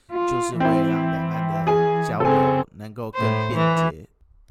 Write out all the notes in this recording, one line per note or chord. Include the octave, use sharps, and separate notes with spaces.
F4
E3 C4 E4
G#4 G#5
C#3 C4 G#4 A4 G#5
A2 C5
E3